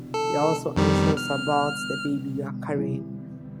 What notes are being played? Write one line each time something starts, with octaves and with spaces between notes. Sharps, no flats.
A4
F2 D#3 G3
F6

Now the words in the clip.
you're also anxious about the baby you are carrying.